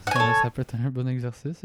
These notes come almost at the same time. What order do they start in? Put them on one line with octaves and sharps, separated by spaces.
F#5 G#5 C#5 A4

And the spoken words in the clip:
un- ça peut être un bon exercice.